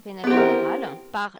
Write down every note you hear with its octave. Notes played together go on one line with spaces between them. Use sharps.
B3 C4 E4 G4 A#4